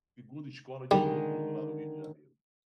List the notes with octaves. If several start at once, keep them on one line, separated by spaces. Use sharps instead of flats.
D3 D#3 G3 G#3